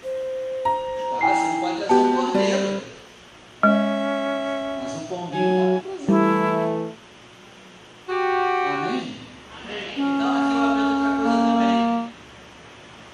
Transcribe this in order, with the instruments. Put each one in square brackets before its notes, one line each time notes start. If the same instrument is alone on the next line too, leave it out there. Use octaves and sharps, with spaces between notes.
[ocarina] C5
[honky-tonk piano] A#5
[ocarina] E4 [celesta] G5 G#5 C7
[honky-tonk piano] B3 G4 [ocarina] F#4 [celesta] A5
[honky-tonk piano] G3
[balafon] G#3 [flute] C#4 [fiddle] E5
[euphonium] F#3 [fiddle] G#5
[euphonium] E3 [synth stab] G3 [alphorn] A3 [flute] E4
[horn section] F#4 G4
[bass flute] C#4
[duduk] A#3